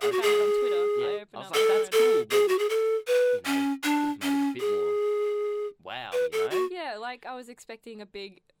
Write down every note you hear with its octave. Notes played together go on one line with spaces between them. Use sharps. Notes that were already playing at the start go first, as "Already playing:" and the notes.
G#4
F#4
G#4
A4
A4
G#4
F#4
G#4
A4
B4
C#4
D4
C#4
G#4
B4
A4
F#4